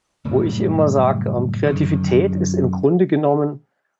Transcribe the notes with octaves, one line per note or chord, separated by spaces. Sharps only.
F#1 A2 C#3 G3
F#2 D3 D#3